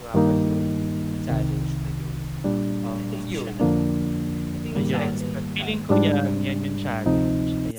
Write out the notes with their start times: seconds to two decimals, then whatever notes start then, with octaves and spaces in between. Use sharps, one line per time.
0.14 G2 D#3 G3 A#3 D#4
1.29 C2 C3 D#3
2.44 A#2 G3 D4
3.60 F2 D3 F3 A#3 D4
4.75 G#2 D#3 G3 A#3
5.90 G#2 G3 D4
7.06 D2 C3 F3 C4 D#4